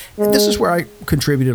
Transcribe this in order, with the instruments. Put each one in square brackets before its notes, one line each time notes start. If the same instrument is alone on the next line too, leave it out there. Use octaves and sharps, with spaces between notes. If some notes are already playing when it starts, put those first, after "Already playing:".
[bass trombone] G#3